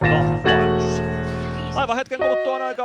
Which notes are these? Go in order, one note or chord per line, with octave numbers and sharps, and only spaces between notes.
G#1 A#2 F4 A6 A#6 E7
E1 A3 F#4 G#6 A6 F#7
F#4 D#5